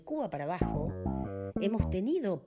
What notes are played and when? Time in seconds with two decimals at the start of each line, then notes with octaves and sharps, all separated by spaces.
0.61 A1
0.74 F#1
0.88 F#2
1.05 C2
1.24 G2
1.56 A3
1.79 D#2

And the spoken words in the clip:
Cuba para abajo, hemos tenido